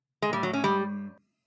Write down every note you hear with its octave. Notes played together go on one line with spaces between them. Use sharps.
G#3
G3
F#3
C#4
G3